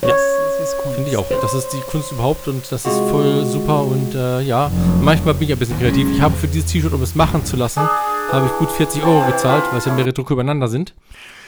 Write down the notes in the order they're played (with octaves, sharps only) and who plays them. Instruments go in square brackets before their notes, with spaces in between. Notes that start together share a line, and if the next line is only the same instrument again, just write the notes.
[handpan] C#5
C5
[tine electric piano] C3 G#3 F4 F#4
[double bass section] F1 F#2
[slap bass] D#1 E2
F#1 B1 G#3 C#4
E2
F1 C2 G2 F3
[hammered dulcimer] D4 G#4
E3
C4 A5
C3 E3
F4 A5 B5
A2 E4